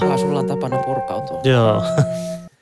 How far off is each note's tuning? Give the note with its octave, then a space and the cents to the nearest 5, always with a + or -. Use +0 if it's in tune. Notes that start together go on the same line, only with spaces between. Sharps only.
F#3 +5 A#4 -20
C5 +30 G5 +0
F3 +0 E5 -40